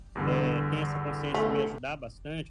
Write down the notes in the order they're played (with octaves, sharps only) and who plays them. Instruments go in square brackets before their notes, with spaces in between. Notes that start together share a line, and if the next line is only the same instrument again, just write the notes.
[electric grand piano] E2 G2 D3
[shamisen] A3